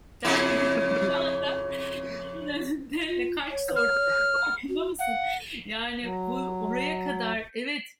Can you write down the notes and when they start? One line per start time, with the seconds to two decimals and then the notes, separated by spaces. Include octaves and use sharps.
0.25 F2 C#3 E4
3.08 F4
3.51 C#5
3.76 F6
4.69 F#4
4.99 F5 F#5
6.01 F#3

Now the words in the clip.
De dedim şu anda önünde ne kaç sorti var, farkında mısın? Yani bu oraya kadar evet